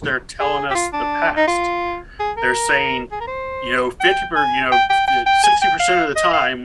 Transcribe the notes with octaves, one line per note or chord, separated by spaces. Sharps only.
G#4
G4
F4
D4
D#4
F4
G#4
A#4
G#4
A#4
C5
G5
G#5
G5
G5
G5
G5
G#5
G5
F5
D#5
F5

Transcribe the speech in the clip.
they're telling us the past. They're saying, you know, 50 per, you know, 60% of the time